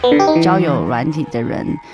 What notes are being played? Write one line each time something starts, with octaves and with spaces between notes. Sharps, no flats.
B3
D3
G4
D#4
E3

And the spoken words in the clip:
交友软体的人，